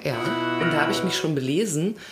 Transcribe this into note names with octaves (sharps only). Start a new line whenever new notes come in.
B2 E4 F4 F#5 D#6
F6 A#6 D7
F#4 B4 C#5